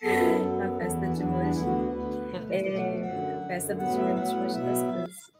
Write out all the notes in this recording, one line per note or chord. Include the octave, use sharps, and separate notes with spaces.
F#2 F#3 B3 A4
F#2 F#3 B3
E2 E3 B3 A4
F#4
E2 E3 B3 D4
E4
D4
D2 D3 B3 E4
F#4
F#4
D2 D3 B3 B4
B2 A3
B2 A3 D5
F#5
F#2 D3 F#3 F#5
F#2 D3 F#3
A2 F#3 B3 F#5
E5
A2 F#3 B3 F#5
B2 F#3 B3 E5